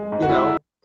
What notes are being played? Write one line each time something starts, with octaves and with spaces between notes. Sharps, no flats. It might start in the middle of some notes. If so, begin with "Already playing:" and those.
Already playing: G#3
G#2
F#4
G#3 E4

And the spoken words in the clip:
you know.